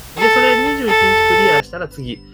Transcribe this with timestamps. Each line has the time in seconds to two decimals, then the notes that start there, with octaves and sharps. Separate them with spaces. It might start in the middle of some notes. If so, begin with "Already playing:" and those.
0.17 A4
0.89 A4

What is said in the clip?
で、それを21日クリアしたら次